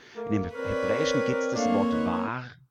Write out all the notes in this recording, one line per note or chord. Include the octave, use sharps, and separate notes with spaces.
A3 A#3
C4 A#4 B4 C#5 D5
A3 A#3 C4 D4 C#5 F5
D#4 B4